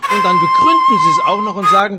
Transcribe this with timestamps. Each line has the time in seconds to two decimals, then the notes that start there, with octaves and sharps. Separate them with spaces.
0.03 C#6
0.08 C6
1.63 D#6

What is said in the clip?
und dann begründen sie es auch noch und sagen,